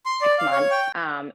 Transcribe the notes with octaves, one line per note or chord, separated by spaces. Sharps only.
C6
D5
F5
C#5
G5